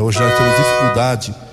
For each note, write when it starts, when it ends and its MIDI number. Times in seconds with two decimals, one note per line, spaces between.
0.17 0.96 66
0.17 0.96 71
0.17 0.96 75